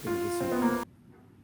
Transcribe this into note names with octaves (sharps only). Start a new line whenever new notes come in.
F4
C4
B3
A#3